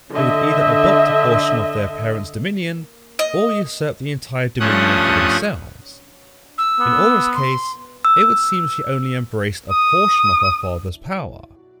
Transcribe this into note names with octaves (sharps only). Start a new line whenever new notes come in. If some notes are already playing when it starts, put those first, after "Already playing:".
D3 D#5 E5
D#5
G2 F3 A3 C#4 F#5 D#6
E6
B3
C6
E6
D#6